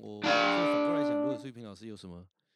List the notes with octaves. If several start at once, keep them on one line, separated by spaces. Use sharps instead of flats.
D4 F5